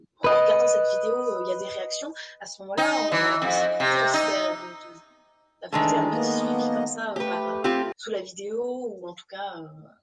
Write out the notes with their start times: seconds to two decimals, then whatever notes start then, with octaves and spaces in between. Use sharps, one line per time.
0.24 B4 D#5
2.77 D#4
3.12 E3
3.42 F2
3.80 C3
4.14 D#4
5.73 D#3 E3 G#3 A3 D4
6.11 A#3 B3 D#5
7.16 A3 G4 B4
7.64 C4 F4 G4